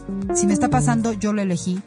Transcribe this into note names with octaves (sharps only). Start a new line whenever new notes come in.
G3
F4
D4
D3